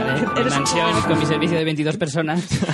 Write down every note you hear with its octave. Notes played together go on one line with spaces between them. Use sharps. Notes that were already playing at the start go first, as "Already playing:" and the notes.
Already playing: E2 B2 A3 E6
F#6
D6
E6
C#6
A5
B5
C#6
D6
G1 G2 E3 A3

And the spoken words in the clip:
Que en mi mansión con mi servicio de 22 personas.